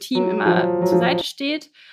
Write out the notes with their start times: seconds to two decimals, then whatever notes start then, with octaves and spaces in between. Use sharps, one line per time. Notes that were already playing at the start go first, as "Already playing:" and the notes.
0.15 F#3
0.46 F3
0.53 F#3
0.82 F#3
0.92 F3